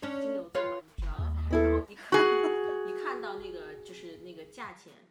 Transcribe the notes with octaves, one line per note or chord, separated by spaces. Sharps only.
C#4 D4 C#5
F4 B4 C#5
F#1
D#2
B3 E4 A4
F#4 G#4